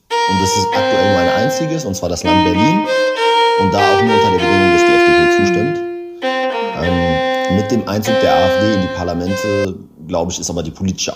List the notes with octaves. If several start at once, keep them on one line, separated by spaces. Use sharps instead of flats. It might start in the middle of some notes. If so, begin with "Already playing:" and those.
A#4
C4
D#4
D#4
C5
A#4
G4
A#4
F4
C4
A#3
C4
C4
C5